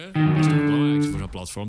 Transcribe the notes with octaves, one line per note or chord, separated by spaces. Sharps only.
D#3
F#2
D#3
D3